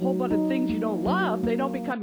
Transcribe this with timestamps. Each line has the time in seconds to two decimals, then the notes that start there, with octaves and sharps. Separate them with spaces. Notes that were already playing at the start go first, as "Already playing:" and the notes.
Already playing: F#3 D#4
0.31 D#4
0.69 A#3
1.06 F#3
1.43 A#3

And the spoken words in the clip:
whole bunch of things you don't love, they don't become